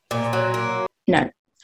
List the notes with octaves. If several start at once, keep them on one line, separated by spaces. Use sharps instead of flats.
A#2
F#3
A#3